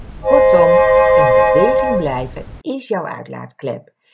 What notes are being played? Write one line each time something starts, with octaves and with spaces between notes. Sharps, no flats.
C5 D#5 G#5 D6